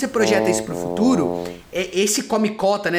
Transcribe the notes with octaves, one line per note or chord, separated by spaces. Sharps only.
A2
F2